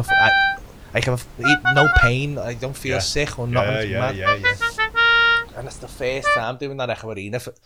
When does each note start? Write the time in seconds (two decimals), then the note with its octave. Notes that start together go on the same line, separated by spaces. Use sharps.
0.09 G5
1.44 F5
1.48 F#5
1.65 F#5
1.76 F#5
1.84 F5
1.93 F#5
2.01 F5
4.26 D5
4.44 B4
4.61 A#4
4.79 A4
4.96 A#4
6.25 D5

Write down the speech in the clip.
f- I, I have no pain. I don't feel Yeah. sick or nothing. yeah, mad. yeah, yeah. And it's the first time doing that Echo Arena.